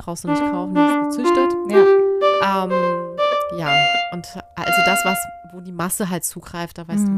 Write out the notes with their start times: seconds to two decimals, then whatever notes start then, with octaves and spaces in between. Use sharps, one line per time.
0.28 D4
0.76 D4
1.25 F4
1.73 G4
2.22 D5
2.71 C5
3.19 D5
3.67 F5
4.65 F5